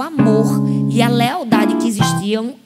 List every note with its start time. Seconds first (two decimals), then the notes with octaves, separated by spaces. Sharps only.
0.19 C#3 G#3 D4
1.52 A#3 D4 E4 F4 G#4
1.99 C2 E3 G5 C6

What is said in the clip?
amor e à lealdade que existiam